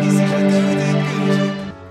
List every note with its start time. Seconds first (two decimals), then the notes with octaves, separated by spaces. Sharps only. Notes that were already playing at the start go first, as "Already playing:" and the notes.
Already playing: D3 G3 D4
0.54 E5
0.89 E5
1.23 D5